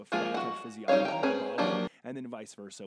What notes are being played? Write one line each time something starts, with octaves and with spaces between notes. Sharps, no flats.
F3 G#3 A#3 F4 G#4
F#4 F#5
G3 D#4 G#4 C#5 F5
G5 A#5
C4 C#4 G#4 B4
F3 F#3 A#3 D4 G4